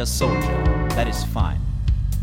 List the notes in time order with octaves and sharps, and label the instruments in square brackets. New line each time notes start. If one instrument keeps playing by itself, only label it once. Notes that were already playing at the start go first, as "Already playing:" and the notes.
[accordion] G#2 D3 F#4 [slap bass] D#3 D4 [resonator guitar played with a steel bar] C5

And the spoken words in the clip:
a soldier, that is fine.